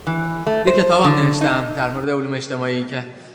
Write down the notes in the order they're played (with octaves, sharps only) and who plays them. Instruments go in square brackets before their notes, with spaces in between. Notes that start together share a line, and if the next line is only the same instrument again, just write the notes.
[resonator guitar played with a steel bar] E3
A3
C5
D3
D#4